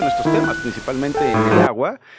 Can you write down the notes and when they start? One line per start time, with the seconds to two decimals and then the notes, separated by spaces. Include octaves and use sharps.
0.02 F5
0.25 D#3 E4
0.44 F#6
1.14 A4 G5
1.34 A2 E4 A4
1.51 G#2 F3 F#3